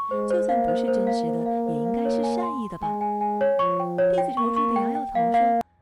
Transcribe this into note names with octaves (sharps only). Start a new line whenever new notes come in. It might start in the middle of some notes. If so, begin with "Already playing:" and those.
Already playing: C#6
G#3 C5
C5
A#3 F5
C5
C5
F5
C5
F5
C5
F5
C#5
G#5
C6
C6
G#3 G#5
G#5
G#5
C#5
F3 C#6
G5
C#5
G5
A#3 C#6
C#6
G5
G5
A#3 F5
F5